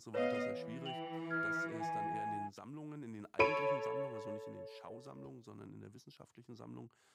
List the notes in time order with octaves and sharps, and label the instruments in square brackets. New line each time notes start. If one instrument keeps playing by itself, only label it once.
[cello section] B3 D#5 F5 [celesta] B4 C#5
[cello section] E3
[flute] G5 [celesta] F7 F#7
[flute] F6 [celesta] G#6
[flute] G#5
[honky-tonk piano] A4 C#5 B5 D7 D#7